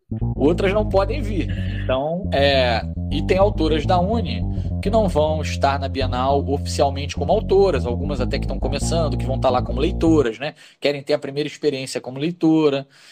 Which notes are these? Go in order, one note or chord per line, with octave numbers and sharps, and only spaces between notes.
A2
A#1 A#2
A1 A2
G#1 G#2
F#2
G1 G2
F2
F#2
G1 G2
F2
F2
E2
E2
F2
G1 G2
G#1 G#2
G#1 G#2
A#1 A#2
A1 A2
E2
F2
F2
G1 G2
F#1 F#2
E2
F2
F#1 F#2
F2
F2
F#1 F#2
F2
F2
F2
F#1 F#2
E2
F2
G1 G2
G#1 G#2
A1 A2
G1 G2
G#1 G#2
A1 A2
A#1 A#2
G#2
A1 A2
A#1 A#2
A1 A2